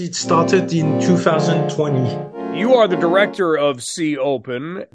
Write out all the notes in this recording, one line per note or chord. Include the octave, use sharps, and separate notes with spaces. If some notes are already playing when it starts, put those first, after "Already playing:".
A#2 G3 C4
A#2 G3 C4
D3 F3 G#3
D3 F3 G#3
F#3 A3 C#4 F4 A#4
F#3 A3 C#4 F4 A#4